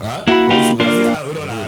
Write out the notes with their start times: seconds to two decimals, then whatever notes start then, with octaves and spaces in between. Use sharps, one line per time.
0.28 A#3 E4 F#4 B5
0.50 D#4 F4 G4
0.80 A#3 D4 F4 A#4 C7